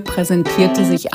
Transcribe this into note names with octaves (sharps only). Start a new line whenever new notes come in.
B4 B5
G4 A4 C#5 D#5
C4 E5
C4